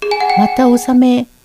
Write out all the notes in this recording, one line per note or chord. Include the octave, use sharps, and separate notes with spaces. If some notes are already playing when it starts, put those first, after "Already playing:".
G#4
G#5
F#5
G5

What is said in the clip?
また納め